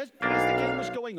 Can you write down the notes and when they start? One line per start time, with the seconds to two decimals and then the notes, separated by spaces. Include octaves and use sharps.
0.22 B1 A#3 D4 F5